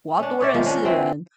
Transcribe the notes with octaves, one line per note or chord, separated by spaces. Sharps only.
C#4 D4
C#5 D5 E5
D#3 F3 G#3 A#3
C#4 D4
E3 C4 G5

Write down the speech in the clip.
我要多认识人，